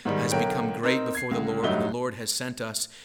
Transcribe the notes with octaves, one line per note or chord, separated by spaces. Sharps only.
G#2 D#3 G3
B1 D3 A#4 C#5 G5
C4 D#4 A#4
G#6 C7
C#2 D3
F1 G2 F#3 D#4 E5 G7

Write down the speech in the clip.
has become great before the Lord, and the Lord has sent us